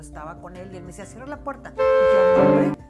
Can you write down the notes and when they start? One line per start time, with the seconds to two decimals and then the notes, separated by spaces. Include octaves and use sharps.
1.79 A4 C5
2.36 D3 G3 C#4